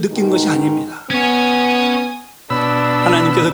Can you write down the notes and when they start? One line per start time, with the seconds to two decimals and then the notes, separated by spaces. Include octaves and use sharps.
0.11 G#2 B2 D#3 D#4
1.10 B3 C#4 C#5 G#5 D#6
2.50 B2 D4 B5 E6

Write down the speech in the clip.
느낀 것이 아닙니다. 하나님께서